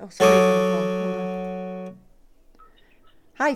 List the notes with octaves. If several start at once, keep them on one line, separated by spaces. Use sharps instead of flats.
F#3 A4 C#5 D6 D#6